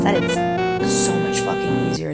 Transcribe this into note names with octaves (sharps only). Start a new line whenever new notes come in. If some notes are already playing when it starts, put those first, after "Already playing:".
Already playing: F3 A#3 C#4 E4
B4
A#4
B4
F4
F#4
B2 G3 A#3 C#4 G4
B2 G3 A#3 C#4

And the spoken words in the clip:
that it's so much fucking easier